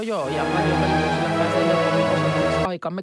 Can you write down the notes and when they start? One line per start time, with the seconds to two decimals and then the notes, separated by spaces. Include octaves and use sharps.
0.18 E2 D#3 G#5
0.62 G5
1.06 G#2 E3 E5
1.36 C#5
1.66 B4
1.95 E2 D#3 C#5
2.25 E5